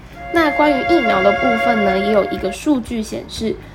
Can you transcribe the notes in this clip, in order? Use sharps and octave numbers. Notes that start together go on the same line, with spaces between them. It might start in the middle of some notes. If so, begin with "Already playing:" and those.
C#5 F5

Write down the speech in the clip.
那关于疫苗的部分呢，也有一个数据显示。